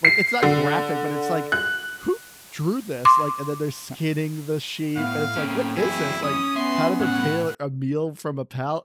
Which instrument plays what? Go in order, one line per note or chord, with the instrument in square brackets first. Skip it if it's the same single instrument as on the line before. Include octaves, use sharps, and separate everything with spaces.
[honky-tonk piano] C7
D3
F#6
[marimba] C6 D6
[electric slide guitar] A2 [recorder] B3 [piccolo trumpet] F5
[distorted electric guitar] A2 [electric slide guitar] A#3 C#4 A#4 [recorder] C4
[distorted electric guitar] F#2 E3 [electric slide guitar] F#3 G#4 [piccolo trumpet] E4
[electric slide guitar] C#4 [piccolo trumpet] D#6
[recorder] B3 [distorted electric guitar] B4 E5 [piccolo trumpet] C6
[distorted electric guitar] A2 [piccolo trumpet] F#5